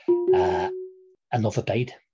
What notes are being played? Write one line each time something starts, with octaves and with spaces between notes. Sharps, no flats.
F4
F#4